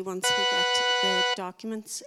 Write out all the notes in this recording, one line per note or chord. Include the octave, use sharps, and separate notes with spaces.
B4 F#5